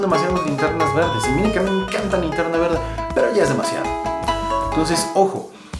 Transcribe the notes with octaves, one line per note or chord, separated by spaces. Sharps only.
G#4 C#6
D#5 C#6
G#4 D#6
G#4 C#6
B4
G#4
D#5
B4
D#5
D#5
G#4
E4
E4
E4
E4
E4
E4
G#4
E4
E4 B5
C#5
G#4
E4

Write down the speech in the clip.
demasiados linternas verdes. Y miren que a mí me encanta linterna verde, pero ya es demasiado. Entonces, ojo,